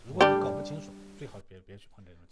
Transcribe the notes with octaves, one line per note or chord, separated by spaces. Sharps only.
G3 D4 G4